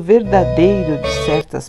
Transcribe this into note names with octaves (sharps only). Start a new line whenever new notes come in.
B1 B4 D#5
C#2 A3 C#5 C#6 D#6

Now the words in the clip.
verdadeiro de certas